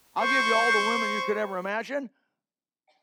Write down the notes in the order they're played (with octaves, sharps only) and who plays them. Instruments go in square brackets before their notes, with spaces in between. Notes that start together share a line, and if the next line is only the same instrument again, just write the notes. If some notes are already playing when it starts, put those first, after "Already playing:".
[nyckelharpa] C5 C#6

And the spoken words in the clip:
I'll give you all the women you could ever imagine.